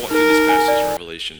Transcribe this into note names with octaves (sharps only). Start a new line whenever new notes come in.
D#4 A#4
D#4
G#5
D5